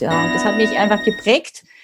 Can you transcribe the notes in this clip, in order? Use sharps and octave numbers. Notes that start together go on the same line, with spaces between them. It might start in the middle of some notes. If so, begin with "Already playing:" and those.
B3 D4 E4 F#4 A#6